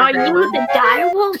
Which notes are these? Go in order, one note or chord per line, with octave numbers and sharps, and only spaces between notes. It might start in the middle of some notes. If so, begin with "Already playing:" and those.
G#4 F#5 F6
C6
E5 G5 A#5
C#5 F5 G5 G#5
A#4 B4
F5